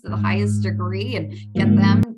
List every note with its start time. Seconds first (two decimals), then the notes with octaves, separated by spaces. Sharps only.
0.08 G#2
1.55 G#2 D3 F3 G#3 A#3